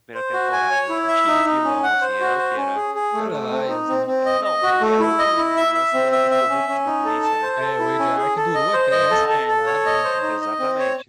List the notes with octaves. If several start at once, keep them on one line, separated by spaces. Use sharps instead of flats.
C5
F#4
G#5
C#5
E4
E5
D#4
D#4
C#4
F#5
C5
F#4
C5
C#4
G#4
G#4
A3
A3
C4
D#4
C4
C4
D#5
D#5
F#4
A3
E4
D#5
E4
E5
E5
C4
E5
E5
C#4
C#4
D#4
A4
A5
C5
A4
E4
C#4
G#4
A4
D#5
C5
D#5
A4
A4
A4
C#5
D#5
C5
D#4
D#5
C4
C#5